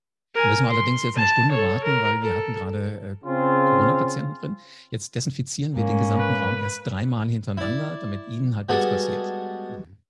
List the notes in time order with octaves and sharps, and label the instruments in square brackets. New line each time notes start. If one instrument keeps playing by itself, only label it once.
[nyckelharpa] A#4 G#5
C6
A5
A4 C#5
A#4
A4
[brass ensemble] C#3 C4 F4
[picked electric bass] G#2 [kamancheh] A#3 C#4
[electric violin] B4
[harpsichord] E4 D5
G3 G#3 B3 F#4 G#4 A4